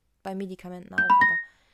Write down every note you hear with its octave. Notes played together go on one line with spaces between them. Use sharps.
G6
B5
A#6